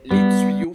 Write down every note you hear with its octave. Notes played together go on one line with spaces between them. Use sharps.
G3 B3